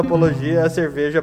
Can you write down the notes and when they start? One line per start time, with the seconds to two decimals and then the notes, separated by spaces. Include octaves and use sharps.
0.03 C4
0.14 D#3
0.25 C3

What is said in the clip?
apologia à cerveja